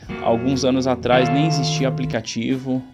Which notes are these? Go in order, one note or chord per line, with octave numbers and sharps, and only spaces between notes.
F2 F#3 A#3
D#3 C#4 F4 A4 F5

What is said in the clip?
Alguns anos atrás nem existia aplicativo.